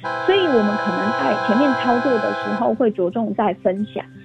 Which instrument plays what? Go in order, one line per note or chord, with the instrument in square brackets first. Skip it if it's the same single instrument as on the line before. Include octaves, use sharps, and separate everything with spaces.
[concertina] E4 B4 C5 G5 G#5